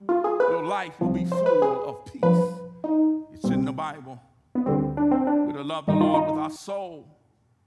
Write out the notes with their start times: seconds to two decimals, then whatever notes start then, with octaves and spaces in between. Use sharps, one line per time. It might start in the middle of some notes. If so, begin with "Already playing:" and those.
Already playing: G3
0.09 F4
0.24 G#4
0.40 B4
1.01 C2 C3 F3
1.32 C5
1.46 B4
1.62 G#4
2.23 G2 F3 B4
2.84 D#4
3.44 C2 B2 G3 C4
4.55 B3
4.66 D2 D3 G3 C4
4.97 D4
5.11 C4
5.27 D4
5.88 G2 D#3 G3 D#4
6.01 F4
6.14 D#4